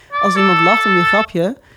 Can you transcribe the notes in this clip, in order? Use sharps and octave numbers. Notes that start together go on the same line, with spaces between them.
D5
A4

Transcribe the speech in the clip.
als iemand lacht om je grapje,